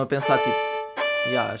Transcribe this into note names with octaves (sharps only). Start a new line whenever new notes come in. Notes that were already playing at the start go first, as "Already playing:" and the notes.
A4 D5
D5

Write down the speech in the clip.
a pensar, tipo, yeah, as